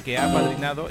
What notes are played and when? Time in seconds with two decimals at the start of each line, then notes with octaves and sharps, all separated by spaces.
0.17 F2 D#4 F4
0.32 C3 D#3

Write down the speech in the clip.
que ha apadrinado